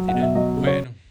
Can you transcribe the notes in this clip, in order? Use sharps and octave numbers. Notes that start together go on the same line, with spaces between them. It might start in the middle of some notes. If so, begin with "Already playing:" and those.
Already playing: F#3
F#5
B2
E5
F#3 D#5
C#3
C#5